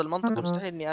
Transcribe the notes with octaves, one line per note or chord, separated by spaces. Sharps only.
A#3
A3
A#2
F3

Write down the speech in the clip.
المنطقي مستحيل إني